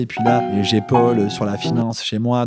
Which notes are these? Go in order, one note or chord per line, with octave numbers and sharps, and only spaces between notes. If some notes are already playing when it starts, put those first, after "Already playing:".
F#5
B2 F#3 F5 G5
C3 F3 F#5 G#5
C3 E3